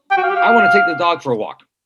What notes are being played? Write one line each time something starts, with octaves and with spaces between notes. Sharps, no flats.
G5
F#4
F5
G4
F5